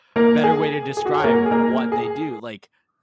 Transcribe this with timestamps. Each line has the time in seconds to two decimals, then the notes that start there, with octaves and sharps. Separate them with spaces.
0.16 A#3 A#4
0.44 G#4
0.97 G#4
1.06 F#4
1.14 G#4
1.19 C#5
1.24 A#3 A#4
1.46 G#4
1.51 A#3 A#4
1.92 G#4